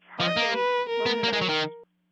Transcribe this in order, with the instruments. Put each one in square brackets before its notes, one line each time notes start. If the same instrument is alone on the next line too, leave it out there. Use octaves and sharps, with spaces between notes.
[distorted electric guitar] F3 [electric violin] D#5
[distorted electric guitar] A#3
[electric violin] B4
A#4
[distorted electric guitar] B3
A#3
G#3
F#3
D#3